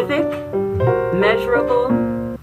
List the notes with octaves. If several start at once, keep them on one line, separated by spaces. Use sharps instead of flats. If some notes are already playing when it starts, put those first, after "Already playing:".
Already playing: F#3
D4
G3
C5
F#4 A#4
G3 A#4
D4 C5
A#2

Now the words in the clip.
specific, Mhm. measurable,